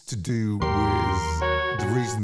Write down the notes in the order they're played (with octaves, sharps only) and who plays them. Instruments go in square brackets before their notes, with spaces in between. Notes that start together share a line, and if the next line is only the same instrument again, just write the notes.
[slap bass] D#2 F#3 [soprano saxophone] G4 [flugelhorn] A#4 [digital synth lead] C6
[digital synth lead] F#4 [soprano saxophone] C#5
[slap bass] A#2 [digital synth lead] F#4 [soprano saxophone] G#5